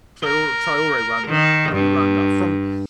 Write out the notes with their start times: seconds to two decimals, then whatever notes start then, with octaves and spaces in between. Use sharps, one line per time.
0.24 A#4
1.27 D#3
1.72 G2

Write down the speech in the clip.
Traore, Traore ran that. He ran that from